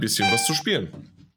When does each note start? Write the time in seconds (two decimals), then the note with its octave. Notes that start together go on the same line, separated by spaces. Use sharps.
0.21 G5